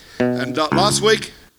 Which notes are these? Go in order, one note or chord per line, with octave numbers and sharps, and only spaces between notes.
B2
C#2